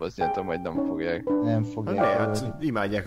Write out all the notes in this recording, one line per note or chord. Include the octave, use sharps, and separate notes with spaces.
G#4 G5
C#4 D#4 C#5
D4 B4
C#5 D5 E5 F5 G5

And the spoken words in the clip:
azt nyertem, hogy nem fogják. Nem fogják. Hát miért? Hát imádják